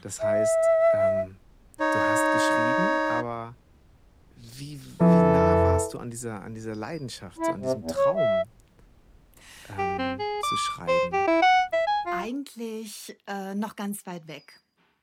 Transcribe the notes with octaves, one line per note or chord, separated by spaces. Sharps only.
E5
D#4 C#5
F2 E3 A4
E4
C3
E2
C#5
E5
G4
C4
G#4
D6
C5
G4
E4
F#5
E5
G#5
F4